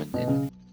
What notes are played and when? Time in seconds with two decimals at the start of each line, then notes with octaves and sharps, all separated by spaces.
0.14 B2
0.28 C#3